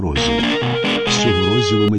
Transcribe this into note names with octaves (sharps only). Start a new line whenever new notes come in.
B2 A#3 A#4
A#3 D4
B2
G#3 B3 D4
B2 G#3 G#4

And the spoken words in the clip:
розділу. З цього розділу ми